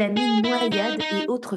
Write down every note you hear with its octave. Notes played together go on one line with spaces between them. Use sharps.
G#4
E4
D#4
D#4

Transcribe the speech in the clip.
a mis noyade et autres